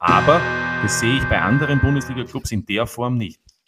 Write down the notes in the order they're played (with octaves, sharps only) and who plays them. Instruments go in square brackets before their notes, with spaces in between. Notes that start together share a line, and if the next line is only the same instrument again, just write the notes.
[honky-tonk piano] E2 B2 [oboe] C5